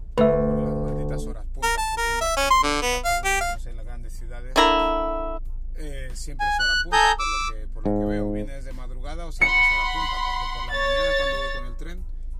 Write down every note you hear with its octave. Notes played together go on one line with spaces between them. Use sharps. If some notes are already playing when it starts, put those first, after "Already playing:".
D2 B4 E5
A#4
A5
A#4
E5
C#4
C6
D3
B3
F5
G4
F5
D3 A#3 E4 A#5
G#5
F#6
A4 G#5 A#5 D#6 G6
D6 E6
G#2
F#5 B5 C6 C#7
C#5 A6